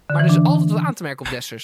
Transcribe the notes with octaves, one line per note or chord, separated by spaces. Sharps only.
D3
E3
D4